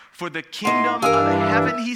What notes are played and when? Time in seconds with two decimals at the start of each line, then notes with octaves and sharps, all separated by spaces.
0.65 A2 D#4 F#5 C6
1.02 G2 E3 D4 G4 A#4 F5 G#5 E6
1.41 E5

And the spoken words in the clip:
For the kingdom of heaven, he